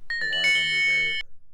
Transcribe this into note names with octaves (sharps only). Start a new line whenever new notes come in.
A#6
A6
F#7
C#7
G7